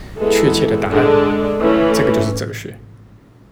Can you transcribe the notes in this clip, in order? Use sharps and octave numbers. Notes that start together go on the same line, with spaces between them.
E3 G#3 B3 E4 A4
D3 G#3 D4 A4
E3 A3 C#4 E4